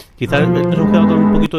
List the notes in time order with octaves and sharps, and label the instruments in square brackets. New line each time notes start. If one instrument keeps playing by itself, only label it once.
[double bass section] B1 F3
G2 G#3 A3 B3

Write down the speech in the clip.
quizás nos hemos quedado con un poquito